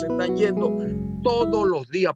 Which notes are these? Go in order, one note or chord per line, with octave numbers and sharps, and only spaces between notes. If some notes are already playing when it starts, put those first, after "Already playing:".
Already playing: C#2 B2 F#3 E4 F#4 E5
B3 B4
F#3 F#4
G#3 G#4
G#1 F#2 C#3 F#3
E4 E5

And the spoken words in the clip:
se están yendo todos los días?